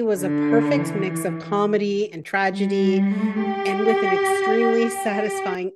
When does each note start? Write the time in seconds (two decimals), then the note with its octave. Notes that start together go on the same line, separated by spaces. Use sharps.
0.18 D3
0.76 E3
2.53 G3
3.11 A3
3.41 G4
4.89 G4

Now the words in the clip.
was a perfect mix of comedy and tragedy and with an extremely satisfying